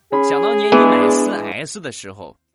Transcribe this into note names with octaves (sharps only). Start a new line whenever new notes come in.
C#4 G#4 B5
E3 G#3 B3 D4